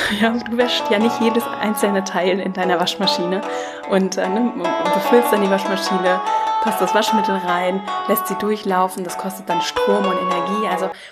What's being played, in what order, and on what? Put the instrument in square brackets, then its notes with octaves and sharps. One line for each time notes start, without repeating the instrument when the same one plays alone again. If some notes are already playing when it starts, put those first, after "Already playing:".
[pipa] G#3 B3
C#3 E4
D4
F#3 A3 C#4
D4
C#3 C#4
F#3 A3
C#3
E3 B3
C#3 D4
E3 B3
D3
F#3 A3
D3 E4
D4
F#3 A3 C#4
D4
E4
B2 D4
E4
F#3 A3 F#4
G#4
B2 A4
A4
F#3 G#4
A3
G#4
A4
C#3 A4
F#3 A3 G#4
C#3 F#4
F#3 A3
D3
F#3 A3
D3 A4
B4
F#3
A3
C#5
C#3 C#5
E3 G#3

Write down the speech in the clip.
Ja, du wäschst ja nicht jedes einzelne Teil in deiner Waschmaschine und äh, ne, befüllst dann die Waschmaschine, passt das Waschmittel rein, lässt sie durchlaufen. Das kostet dann Strom und Energie. Also